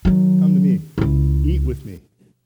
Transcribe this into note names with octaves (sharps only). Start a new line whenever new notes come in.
D#3 F#3
C#2 E4